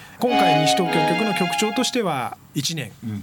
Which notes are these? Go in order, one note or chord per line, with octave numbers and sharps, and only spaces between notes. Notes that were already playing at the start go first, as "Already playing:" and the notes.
C#4 G#4 D#5 F#5
B3 D#4 G#4 F5 G#5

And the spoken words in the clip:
今回西東京局の局長としては1年